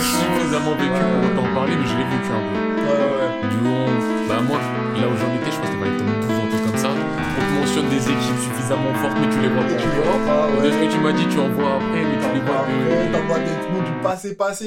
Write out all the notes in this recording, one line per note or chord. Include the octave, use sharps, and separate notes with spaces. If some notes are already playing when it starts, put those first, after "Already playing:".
Already playing: F#2 B3
D#4
B3
D#4
F#3
A3
G3
F#2
B3
E4
G3
D#4
A3
E4
C4
E4
B3
D#4
A3
E4
B3
B2
A3
C4
E4
D#3
G3
B3
A3
E4
A3
C3
D#3
E2
G3
B3
A3
B2
B3
A2
D#4
A2
A3
C3
C4
E4
A3
C4
A3
D#4
F#3
B3
A3
G2
A3
D#4
C4
D#3
A3
E4
G3
C4
D#4
B2